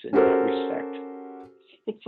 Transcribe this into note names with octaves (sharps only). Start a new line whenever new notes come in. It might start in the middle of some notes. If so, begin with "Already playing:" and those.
C#4 F#4 G4 A4 A#4 C5